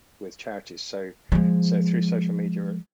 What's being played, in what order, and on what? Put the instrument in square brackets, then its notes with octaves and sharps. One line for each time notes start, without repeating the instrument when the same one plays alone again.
[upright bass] F3 G#3